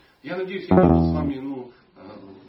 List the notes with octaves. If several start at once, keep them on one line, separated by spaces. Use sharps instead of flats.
F#2
F#3
F2
E2